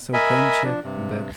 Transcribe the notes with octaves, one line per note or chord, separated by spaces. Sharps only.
A#4 D#5 E5 G#5 B5
F3 D4
G2 C3